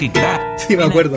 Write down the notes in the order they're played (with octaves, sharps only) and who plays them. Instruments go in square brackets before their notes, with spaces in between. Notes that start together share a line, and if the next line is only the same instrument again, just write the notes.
[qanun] A#4 B4 E5 A5